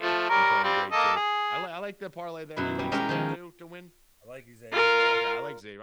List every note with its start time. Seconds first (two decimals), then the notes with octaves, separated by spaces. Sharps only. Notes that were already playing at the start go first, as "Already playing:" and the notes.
0.02 F3 A3
0.29 G3 A#4 C#5
0.63 G3 C4 F4
0.92 A#3 A4 D#5
1.16 G#4
2.57 F#2 B2 E4
2.79 G3
2.91 B2 G#3 C#4 G4 A#4 E5
3.09 D#3 F3 G#3
4.71 F4 A#4